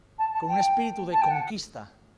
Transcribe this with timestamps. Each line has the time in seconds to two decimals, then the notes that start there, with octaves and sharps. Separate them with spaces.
0.18 A5
0.34 A5
0.48 G5
1.13 A5
1.21 G5
1.30 F#5